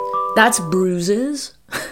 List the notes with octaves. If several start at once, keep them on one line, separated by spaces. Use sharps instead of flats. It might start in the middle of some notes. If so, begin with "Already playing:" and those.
Already playing: G4 B4 D5 B5
D6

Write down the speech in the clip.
That's bruises.